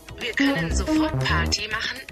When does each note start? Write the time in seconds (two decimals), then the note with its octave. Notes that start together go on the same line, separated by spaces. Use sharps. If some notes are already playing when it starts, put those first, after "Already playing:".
0.40 C#4
0.56 E3
0.70 C2
0.88 D#4
1.13 C3
1.29 D#2